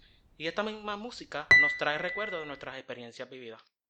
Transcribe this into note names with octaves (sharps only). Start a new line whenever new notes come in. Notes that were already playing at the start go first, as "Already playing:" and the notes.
B6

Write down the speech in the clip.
Y esta misma música nos trae recuerdos de nuestras experiencias vividas.